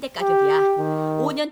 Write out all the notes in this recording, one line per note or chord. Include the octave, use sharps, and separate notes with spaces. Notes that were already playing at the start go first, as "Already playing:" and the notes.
G4
D#3